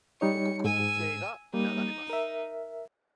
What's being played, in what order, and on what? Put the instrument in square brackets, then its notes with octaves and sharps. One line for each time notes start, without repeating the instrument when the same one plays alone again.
[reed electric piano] G3 D#4 C#5 [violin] C#7
[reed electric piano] G#2 [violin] G#5 E6
[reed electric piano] G3 A#3 [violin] D#4
[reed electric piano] A#4 E5